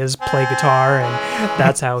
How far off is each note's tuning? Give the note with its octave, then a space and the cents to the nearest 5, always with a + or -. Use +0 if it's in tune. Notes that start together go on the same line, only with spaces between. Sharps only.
C4 +0 G#5 +40
E3 +0 G#3 +25 C#4 +0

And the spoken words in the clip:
is play guitar and that's how